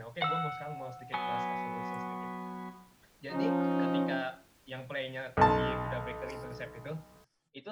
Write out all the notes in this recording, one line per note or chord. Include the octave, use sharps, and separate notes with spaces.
F#5 E6
F#3 B3 G#5
F3 C#4 D#4
B1 A5